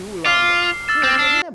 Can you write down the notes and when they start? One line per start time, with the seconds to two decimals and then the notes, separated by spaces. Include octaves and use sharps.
0.25 F4 D6 F6 C7
0.88 E6 A6 E7
1.03 C4
1.19 D4